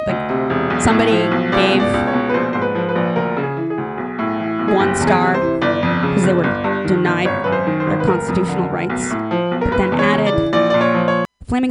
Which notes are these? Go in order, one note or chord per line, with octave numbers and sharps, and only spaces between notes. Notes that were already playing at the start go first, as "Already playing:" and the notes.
Already playing: D#5
D2
C3
E1
B1
A2
F3
B1
C#2 D5
B2
D5
C#2
C#5
B2
B4
A#1 C5
G#2 C5
B4
F3
B4
A#1
D2 A#4
C#3
G#4
E3
G#4
D2
B1
A2
E3
B1
G#4
F#1 G4
E2
G#4
C3
C5
E3
G1 D5
F2
C#3
G1
G1
G2
D#3
G1
G#1 C#5
F#2 B4
C5
D#3
C5
G#1
B4
F1 A#4
F2
D3
F1
B1
A2
F3
B1
A#4
F#1 B4
E2
C#5
C#3
D5
E3
A#1 D5
A#2 D5
C#5
F3
C#5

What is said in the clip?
Like somebody gave one star because they were denied their constitutional rights, but then added flaming